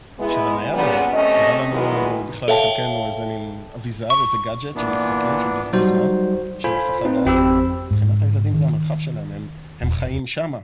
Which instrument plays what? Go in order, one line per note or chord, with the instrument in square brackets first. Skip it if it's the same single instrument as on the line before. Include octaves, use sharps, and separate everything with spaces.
[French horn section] G#3 B3 E4
A#2 C#3 G3 B3
C3 A3 C#4 D#5
B2 D#3 E3 F#3 G#3 B3
[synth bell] A4 C#5 E5 F5 G5 A5
[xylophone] C#6
[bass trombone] A#2 [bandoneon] E3 B3 D4
[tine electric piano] F#3 G3 D#4 F#4 C5
F4 A4 C5 G#5 B5
C4 D#4 F4 B4
G#1 F2 C4 G4 B5 E6
[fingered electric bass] G#2
D#3
E1